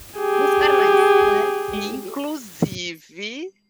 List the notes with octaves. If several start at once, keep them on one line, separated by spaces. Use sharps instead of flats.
G4 G#4